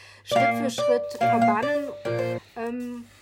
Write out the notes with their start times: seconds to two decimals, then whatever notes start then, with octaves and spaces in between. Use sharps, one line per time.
0.31 D5
0.35 A#2 A#3 F5
0.78 D5
1.21 A#2 F3 A#3 F5
1.42 F5
1.63 D5
2.05 A#2 F3 A#3 D5
2.19 C5